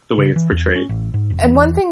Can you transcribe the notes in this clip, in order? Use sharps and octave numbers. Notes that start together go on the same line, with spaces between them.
C#3
E3
E2
C#4
A1
G#2
F1
E2
E2